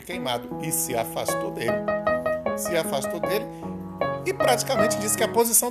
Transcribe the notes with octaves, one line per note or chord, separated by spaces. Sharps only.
B3
E3
E3
E3 C#5
G#3 D#5
D#5
E2 D#5
D#5
G#3 C#5
D#5
G#3
D#5
E3 C#5
F#2
C#3 C#5
C#3 D#5
E5
G#2 D#5
F#3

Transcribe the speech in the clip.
queimado e se afastou dele. Se afastou dele e praticamente disse que a posição